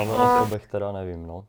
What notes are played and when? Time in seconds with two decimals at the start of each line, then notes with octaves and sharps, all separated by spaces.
0.16 B3